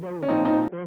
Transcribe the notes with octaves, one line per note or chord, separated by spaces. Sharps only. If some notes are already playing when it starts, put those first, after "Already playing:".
C#4
A#2 F3 C4 D#4
C4 D#4